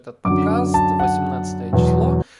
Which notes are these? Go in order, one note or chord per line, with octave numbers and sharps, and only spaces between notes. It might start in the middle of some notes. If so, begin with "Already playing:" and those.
F#2 D3 F#3 D6
A5
F#5
E2 B2 F#3